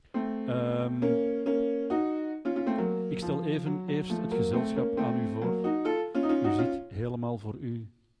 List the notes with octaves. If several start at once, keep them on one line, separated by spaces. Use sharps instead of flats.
A3 C4
A#3 C#4
A#3 C#4
D#4 F#4
C#4 F4
C#4 F4
A3 C4
F#3 A#3
F3
F#3
F#3
F3 A3
F#3 A#3
A3 C4
A#3 C#4
A3 C4
F#3 A#3
D#4 F#4
F4 A4
C#4 F4
D#4
C#4 F4
D#4 F#4
C#4 F4